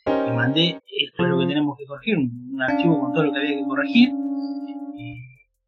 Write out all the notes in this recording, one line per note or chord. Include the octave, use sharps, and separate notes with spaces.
C#4 D#4 G4 A#4 C5
F3
C#4 D4 F5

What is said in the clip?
y mandé esto es lo que tenemos que corregir, un, archivo con todo lo que había que corregir. Eh,